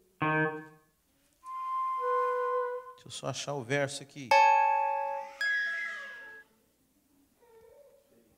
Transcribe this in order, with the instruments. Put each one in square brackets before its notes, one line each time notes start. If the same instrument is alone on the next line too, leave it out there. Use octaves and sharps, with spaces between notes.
[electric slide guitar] D#3
[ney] C6
[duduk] B4
[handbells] C#5 G#5 A5 C#7
G#6